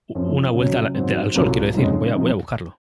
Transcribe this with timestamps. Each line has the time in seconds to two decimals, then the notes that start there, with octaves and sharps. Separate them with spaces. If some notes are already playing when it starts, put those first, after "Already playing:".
0.15 F#2 F3 C4
0.55 C#2 C#3 F#3
0.94 G#2 F#3 C4
1.35 C2 A#2 F#3
1.74 F2 C#3 G#3 C4 D#4
2.14 C3 F3 C4 D#4